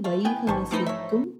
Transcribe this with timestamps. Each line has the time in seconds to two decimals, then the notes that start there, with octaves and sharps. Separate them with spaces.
0.04 A3 F4
0.25 B3 E4 G5 G#5
0.47 A1 G#2 E3 C5 A5 C#6
0.71 C3 F3 A3 D#4 B4
0.86 C#5 E5